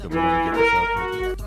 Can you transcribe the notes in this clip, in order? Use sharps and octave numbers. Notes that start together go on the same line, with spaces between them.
E3
A#4
F#4